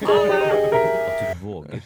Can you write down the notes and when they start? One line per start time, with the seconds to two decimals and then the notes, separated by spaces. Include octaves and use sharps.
0.08 G#4 D#5
0.12 D5
0.29 G4
0.40 D#5
0.51 G#4
0.72 A#4 E5